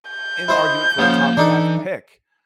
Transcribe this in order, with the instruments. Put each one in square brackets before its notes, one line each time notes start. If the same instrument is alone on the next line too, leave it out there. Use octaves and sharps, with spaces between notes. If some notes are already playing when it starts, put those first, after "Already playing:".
[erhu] G6
[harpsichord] E4 C5 D#5
[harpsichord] C#3 F3 [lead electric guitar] A#3 F#5
[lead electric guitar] E3 [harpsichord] D4 D#4 A4